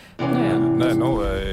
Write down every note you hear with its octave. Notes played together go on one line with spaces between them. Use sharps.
E2 C3 E3 C#4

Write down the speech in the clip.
Nu, jā, Nē, nu,